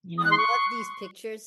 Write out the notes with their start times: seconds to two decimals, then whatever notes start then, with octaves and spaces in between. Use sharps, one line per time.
0.18 D#6
0.25 F#6
0.31 C6
0.38 C#6